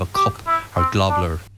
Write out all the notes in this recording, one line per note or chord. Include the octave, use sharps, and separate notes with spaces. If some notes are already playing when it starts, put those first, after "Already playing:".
G4
E4
C4
D4